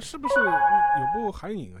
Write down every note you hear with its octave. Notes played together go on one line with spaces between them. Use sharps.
B5
C#5
F#6
C#6
G#5